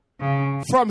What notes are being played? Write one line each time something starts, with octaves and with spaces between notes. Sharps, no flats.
C#3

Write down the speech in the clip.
From